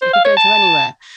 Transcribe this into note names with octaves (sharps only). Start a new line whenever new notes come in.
C5
F5
C#5
A5